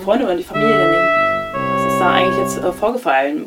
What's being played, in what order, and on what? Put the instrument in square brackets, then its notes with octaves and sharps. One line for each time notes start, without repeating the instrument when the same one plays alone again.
[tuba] D3 [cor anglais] E5
[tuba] G1
[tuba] C2 [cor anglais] C#5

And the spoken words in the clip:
die Freunde oder die Familie, die dann denken, was ist da eigentlich jetzt äh, vorgefallen?